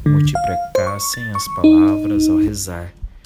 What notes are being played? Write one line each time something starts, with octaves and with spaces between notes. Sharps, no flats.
D3
F5
C5
C#6
A6
C#6
D#4